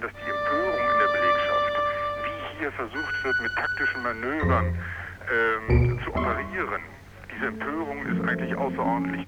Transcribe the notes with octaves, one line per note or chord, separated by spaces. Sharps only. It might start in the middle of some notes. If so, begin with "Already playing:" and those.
D5 D6
F#6
F2 C5 A#6
G#1 D2 B2 C#7 D7
E2 G3 E5 C6 C#6
A3
F3 F#3 A3 A#3 C#4
C4
F3 C#4